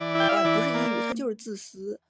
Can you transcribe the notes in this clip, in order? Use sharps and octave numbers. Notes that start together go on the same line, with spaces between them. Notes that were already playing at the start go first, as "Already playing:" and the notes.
Already playing: E3 D5
E4 G5
F5
E5
E3 D5
A#3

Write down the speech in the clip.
我爸不是抑郁，他就是自私。